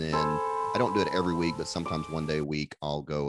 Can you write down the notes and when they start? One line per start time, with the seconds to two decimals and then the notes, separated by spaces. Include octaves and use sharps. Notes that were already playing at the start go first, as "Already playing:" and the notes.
0.13 A4 C5 G#5 B5
1.86 D6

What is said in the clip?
then I don't do it every week, but sometimes one day a week I'll go